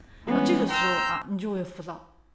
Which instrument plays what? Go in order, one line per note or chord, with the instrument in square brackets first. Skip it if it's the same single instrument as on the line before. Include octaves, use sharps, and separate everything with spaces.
[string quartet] E3 G3 G#3 B3 C#4
G5 A#5 C6 E6 F6 G6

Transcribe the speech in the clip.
那这个时候啊你就会浮躁，